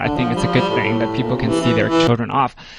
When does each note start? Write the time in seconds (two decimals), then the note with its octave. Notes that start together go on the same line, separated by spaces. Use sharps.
0.04 D3
0.16 F3
0.36 G3
0.44 F3
0.56 G3
0.70 A2
0.82 A2
1.22 A#2
1.35 C3
1.48 E3
1.61 E3
1.88 E3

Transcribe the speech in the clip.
I think it's a good thing that people can see their children off.